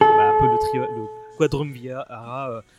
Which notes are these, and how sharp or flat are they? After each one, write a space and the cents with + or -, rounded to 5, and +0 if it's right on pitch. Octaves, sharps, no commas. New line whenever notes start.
A4 -30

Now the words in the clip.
bah, un peu le, trio, le quadrumvirat, euh,